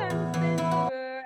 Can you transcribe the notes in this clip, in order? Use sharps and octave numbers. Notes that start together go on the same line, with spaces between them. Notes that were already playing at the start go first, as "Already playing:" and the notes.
Already playing: A2 E3
E2
E3
E3 E4
F#4